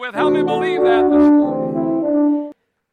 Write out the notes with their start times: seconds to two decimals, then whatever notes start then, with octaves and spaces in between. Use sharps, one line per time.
0.16 E2 C3 E3 A3 C4 D4 F#4
0.47 F#4 A4
0.78 D4 F#4
1.09 D4
1.40 D2 C3 E3 A3 C4
1.72 C4 E4
2.02 D4